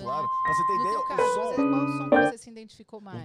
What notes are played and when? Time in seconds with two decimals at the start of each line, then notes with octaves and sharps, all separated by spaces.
0.06 C6
0.45 A#6
1.18 B4
1.57 C#3 D4 D#6
2.12 D3 A#3 C4 D5 G5 G6